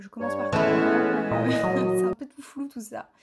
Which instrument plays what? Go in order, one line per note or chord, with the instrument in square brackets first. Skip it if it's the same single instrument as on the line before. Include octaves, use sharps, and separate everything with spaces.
[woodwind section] G2 C#5
[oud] E3 E4 [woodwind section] G#3 B3 C#4 [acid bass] A3
[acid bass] A#2 [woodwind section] D#5
[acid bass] F#3